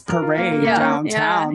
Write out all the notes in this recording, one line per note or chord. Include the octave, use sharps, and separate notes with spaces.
A#4
F4
A#3
A#3
A#3
C#4